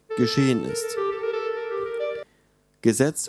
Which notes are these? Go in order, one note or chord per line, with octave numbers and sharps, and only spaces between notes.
A4
A#4
A4
G4
A4
A#4
A4
A#4
G4
A#4
D5